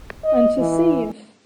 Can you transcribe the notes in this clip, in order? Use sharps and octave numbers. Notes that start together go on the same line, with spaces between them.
D#5
E3